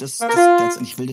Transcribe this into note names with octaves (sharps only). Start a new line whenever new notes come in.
A#3
A#4
F4